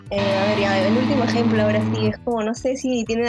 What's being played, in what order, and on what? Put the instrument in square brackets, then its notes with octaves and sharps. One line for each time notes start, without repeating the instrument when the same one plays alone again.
[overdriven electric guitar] A2 D#4